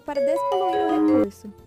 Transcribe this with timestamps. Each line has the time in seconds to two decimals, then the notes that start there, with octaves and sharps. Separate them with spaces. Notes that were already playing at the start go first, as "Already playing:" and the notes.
0.15 C#5
0.36 B5
0.52 F#5
0.73 G#4
0.89 D#4
1.08 C5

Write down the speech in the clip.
para despoluir o recurso.